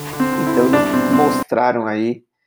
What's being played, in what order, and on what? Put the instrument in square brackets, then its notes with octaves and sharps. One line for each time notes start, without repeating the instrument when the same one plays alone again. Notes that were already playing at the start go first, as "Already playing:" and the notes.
Already playing: [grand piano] D3
D3
C4
D3
E4
E2
C2 D4
B2 C4
C2 C4